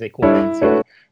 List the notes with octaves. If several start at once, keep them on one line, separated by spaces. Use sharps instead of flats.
G3 D4 E4 A4 C#5
A3 D4 F#4 A4 B4 C#5